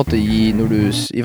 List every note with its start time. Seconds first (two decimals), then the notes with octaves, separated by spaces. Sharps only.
0.07 E2 D#3
0.25 G#1 A#2
0.40 F1 G2 A3
0.62 C#3 E3 G3
0.77 G#2 B2
0.91 A#2 C4 D4